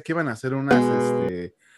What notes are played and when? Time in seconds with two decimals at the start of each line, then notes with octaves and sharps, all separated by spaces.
0.71 B2 G#3 B3 G#4 B4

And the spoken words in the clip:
que iban a hacer unas este,